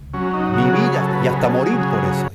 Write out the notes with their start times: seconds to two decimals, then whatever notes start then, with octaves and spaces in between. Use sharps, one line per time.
0.14 F#3 C#4
0.33 D#4
0.54 C#3 F#4
0.73 G#4
0.93 F#3 A4
1.13 B4
1.33 F#3 G#4
1.41 A4
1.49 G#4
1.73 C#3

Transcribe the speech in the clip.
vivir y hasta morir por eso.